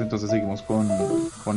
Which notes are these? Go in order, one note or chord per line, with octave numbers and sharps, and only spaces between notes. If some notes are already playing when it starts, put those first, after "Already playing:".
Already playing: D#5
E5
E5
G4
E4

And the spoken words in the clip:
entonces seguimos con, con